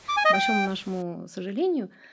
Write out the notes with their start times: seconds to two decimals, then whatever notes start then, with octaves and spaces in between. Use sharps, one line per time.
0.09 D6
0.17 G#5
0.25 D#5
0.33 G5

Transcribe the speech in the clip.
большому нашему сожалению,